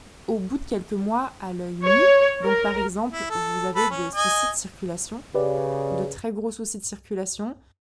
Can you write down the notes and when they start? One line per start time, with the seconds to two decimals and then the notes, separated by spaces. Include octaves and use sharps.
1.84 C#5
2.44 A#4
3.11 E4
3.30 A4
3.75 A4 B4 B5
3.90 C#4
4.15 D#5 G#5
5.34 C#3 G4 B4 D5